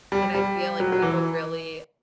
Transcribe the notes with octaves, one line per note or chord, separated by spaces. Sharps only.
G3
G3
F#3
F#3
E3